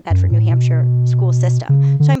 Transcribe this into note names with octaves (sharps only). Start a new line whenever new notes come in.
F#2
A2
B2
C#3
D3